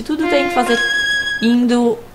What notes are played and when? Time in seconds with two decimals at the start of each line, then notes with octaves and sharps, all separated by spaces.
0.23 F4
0.68 G#6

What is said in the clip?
Tudo tem que fazer indo